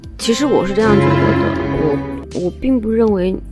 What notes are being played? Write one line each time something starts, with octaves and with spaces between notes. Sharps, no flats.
C4 C5
F#2 C#3 G#3 E4 F4
C#3 B3